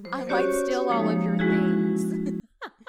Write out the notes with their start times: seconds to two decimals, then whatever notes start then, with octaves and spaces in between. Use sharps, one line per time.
0.05 C5
0.29 C#4 F#4 G4 C#5 D5
0.90 F3 G#3 A#3 D#4
1.39 G#3 C#4 E4 F#4 G#4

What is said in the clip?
I might steal all of your things.